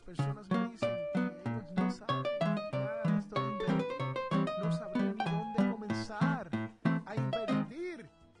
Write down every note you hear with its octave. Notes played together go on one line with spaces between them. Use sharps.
C#3
F#3 A#3
A#2 D5
F#3 B3
A#2
F#3 B3
C3 C#5
D5
E3 G#3 E5
D#5
C3 D5
E3 G#3
C3 C#5
A4
E3 G3 C4 A#4
B4
C5
C3 C#5
C5
E3 G3 C4 C#5
D#5
E3
G3 B3
G5
E3 G#5
G3 B3
A2
E3 A3 C4
A2
E3 A3 C4
C3
E5
D#3 G#3 C4 D#5